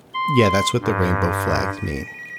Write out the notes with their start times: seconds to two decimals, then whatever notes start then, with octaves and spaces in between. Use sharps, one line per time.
0.14 C6
0.81 G2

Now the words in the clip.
Yeah, that's what the rainbow flags mean.